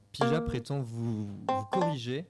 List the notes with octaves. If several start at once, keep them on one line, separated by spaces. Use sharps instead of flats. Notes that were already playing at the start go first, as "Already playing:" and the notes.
A#3
C4
C4
D4